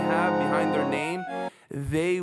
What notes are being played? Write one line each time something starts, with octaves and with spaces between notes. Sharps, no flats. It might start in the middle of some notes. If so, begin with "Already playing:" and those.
Already playing: G#2 F3 G#3 C4 F#5 A#5
C#5
D#5
F5
F#5
F#3 A#3 C#4 F5 G#5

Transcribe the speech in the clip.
have behind their name, they